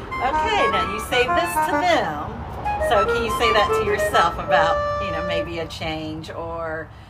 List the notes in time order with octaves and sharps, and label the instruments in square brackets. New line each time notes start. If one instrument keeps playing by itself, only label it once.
[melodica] C6
D#4
C#5
A4
D6
F#5
F4
A5
D#4
D4
[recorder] G#5
D#5
E6
A#4
C6
D6
C6
A4
G#4
D#5
E6
[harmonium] D5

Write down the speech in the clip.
okay, now you say this to them. So can you say that to yourself about, you know, maybe a change or